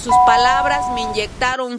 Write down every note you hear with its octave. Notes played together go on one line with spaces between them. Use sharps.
F#5 B5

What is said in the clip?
sus palabras me inyectaron